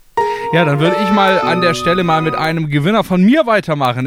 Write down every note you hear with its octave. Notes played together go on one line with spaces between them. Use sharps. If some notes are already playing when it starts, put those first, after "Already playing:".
G#4 A#4 A#5
F4
A4 D5
B2 D#6
B3